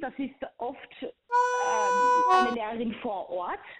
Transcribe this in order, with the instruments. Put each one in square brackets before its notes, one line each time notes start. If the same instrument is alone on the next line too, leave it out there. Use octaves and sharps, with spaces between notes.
[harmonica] B4
F#4